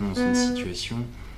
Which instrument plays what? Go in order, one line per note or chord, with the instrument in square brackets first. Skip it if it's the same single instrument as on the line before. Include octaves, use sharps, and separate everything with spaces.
[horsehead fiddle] B3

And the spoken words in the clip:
dans une situation